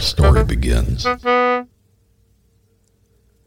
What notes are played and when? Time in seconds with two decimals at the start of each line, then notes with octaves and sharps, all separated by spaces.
0.23 G3
0.36 A3
1.05 B3
1.26 B3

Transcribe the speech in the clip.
story begins.